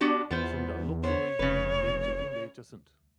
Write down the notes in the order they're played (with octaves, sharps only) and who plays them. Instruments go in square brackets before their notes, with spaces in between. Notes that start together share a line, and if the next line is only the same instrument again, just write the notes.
[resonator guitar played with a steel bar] B3 F#4 G4 [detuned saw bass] D4
[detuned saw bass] E2 [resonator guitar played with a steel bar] B3 F4 C5
[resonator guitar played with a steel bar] B3 C5 [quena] C#5
[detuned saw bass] F1 [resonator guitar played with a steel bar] C#3 B4